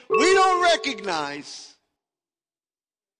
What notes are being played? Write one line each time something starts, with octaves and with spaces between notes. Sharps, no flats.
G4 A4 C#6 E7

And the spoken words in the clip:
We don't recognize.